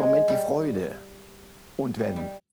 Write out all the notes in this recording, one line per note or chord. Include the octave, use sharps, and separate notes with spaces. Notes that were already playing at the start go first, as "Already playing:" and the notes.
Already playing: G#3
G3
G3
G3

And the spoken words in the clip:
Moment die Freude. Und wenn